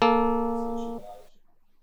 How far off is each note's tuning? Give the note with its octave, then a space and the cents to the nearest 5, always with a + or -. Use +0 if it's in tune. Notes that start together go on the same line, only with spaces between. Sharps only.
A#3 +0 A4 -15